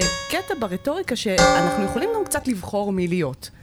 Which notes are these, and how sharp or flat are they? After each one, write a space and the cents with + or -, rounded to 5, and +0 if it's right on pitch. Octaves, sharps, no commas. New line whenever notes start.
C#5 +0 A#5 +30
D4 -40 G4 +5 C5 +0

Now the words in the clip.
קטע ברטוריקה שאנחנו יכולים גם קצת לבחור מי להיות.